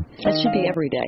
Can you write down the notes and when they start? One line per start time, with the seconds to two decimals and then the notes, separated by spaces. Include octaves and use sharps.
0.25 D#3 D#5
0.45 F5
0.55 C#4